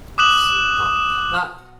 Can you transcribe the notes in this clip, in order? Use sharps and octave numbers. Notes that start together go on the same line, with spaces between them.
D6 D#6 F#6 E7 F#7